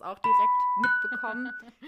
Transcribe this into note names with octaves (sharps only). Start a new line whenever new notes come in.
B5
F#6